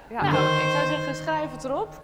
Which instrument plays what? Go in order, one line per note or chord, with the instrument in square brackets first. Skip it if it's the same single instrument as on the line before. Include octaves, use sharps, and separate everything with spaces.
[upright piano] D3
[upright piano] D#3 [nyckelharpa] C5